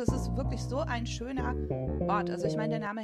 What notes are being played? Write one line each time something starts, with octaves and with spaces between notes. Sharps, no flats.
A#1
B1
D2
C3
D2
F3
D#3